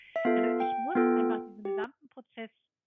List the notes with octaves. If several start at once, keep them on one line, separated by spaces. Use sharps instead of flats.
E5
B3 F4 A4 F5
G5
B3 F4 A4
G4